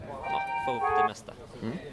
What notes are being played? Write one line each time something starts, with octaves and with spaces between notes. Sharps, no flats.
G5 A#5
G#4 A4 F#5 C#6